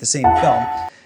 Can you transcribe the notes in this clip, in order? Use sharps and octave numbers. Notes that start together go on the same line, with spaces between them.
F#5 A5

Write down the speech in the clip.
the same film,